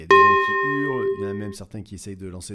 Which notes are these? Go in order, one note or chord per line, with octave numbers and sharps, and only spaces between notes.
G4